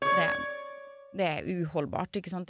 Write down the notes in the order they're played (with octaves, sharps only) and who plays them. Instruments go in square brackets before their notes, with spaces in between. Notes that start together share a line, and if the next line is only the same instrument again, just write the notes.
[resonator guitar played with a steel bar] C#5 D5